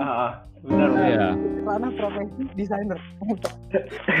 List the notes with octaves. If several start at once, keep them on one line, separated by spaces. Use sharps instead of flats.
G3 C#4 D#4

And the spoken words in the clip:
ah, benar benar Iya. Ranah profesi desainer.